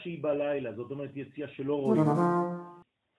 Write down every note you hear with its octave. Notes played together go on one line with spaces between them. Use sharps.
A3
D#3
D3
F3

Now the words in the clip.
שהיא בלילה, זאת אומרת יציאה שלא רואים אותה,